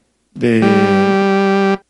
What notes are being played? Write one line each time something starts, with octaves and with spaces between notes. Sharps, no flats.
G3